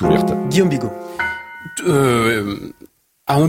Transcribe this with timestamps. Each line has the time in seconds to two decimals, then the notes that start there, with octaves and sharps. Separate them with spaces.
0.03 F3 G#3 F4 F#4
1.19 A#5 F#6 C7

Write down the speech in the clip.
ouverte. Guillaume Bigot. Arnaud